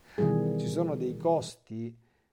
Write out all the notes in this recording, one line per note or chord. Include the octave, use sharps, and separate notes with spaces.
B2 D#3 E3 G3 G#4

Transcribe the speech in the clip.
ci sono dei costi,